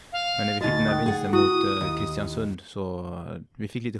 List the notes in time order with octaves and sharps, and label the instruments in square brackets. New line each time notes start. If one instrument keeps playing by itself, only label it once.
[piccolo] F5
[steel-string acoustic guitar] D2 D#5 [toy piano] D#4 F#4 [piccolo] A6
[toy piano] C#4 D#6
[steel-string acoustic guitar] G#4 F#5
[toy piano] E4 [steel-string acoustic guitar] F#4 [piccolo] D#6
[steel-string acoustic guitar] D#2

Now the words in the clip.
men när vi fick den här vinsten mot uh, Kristiansund så uh, vi fick lite